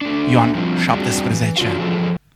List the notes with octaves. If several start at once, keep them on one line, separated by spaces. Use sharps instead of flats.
A3 D4
F3 G3 C4 F4
G3 C4 D4 F#4 G#4
E3
C#4 D4 F4 F#4 F5
E2 F3 G#4 A4